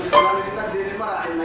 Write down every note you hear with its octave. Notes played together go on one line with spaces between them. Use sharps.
D5 B5 C6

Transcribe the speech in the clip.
الإسلام الدين المرأة عندنا